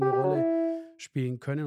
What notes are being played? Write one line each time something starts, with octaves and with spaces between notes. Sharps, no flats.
G4
G4
F#3
E4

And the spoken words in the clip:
eine Rolle spielen können.